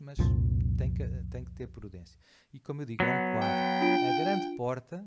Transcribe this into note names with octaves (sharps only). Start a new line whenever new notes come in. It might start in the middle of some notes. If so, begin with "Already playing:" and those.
C2 F2 A#2 F3
F#3 B3
G5
D4 F4 D7